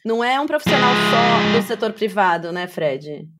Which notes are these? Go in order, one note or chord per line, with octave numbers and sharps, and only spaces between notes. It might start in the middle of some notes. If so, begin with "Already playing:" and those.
F3 G#3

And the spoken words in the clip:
Não é um profissional só do setor privado, né, Fred?